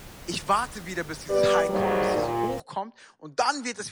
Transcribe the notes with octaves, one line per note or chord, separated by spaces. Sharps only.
G3 B3 G4 B4 D5
D#2 G#2 F#3 G3
A#2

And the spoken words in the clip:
ich warte wieder, bis dieses High kommt, bis dieses Hoch kommt und dann wird es